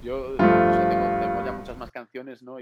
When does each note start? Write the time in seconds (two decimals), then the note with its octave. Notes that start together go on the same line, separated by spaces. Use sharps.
0.39 G2 F3 A3 F4